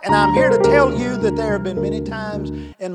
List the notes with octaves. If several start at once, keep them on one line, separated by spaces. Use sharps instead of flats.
D2 A#5
A#5
C3 G3 C5
A#4
G4
D2 A#4
C3 G3
D2
C3 G3
D2 A#4
C3 G3
D2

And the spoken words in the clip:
And I'm here to tell you that there have been many times in